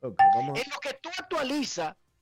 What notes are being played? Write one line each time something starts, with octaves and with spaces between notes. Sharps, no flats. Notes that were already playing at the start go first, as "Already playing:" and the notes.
G5 A6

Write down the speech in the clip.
Okay, vamos Es lo que tú actualizas.